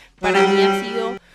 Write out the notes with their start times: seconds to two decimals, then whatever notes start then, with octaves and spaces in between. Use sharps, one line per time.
0.23 F#3
0.35 G3
0.47 G3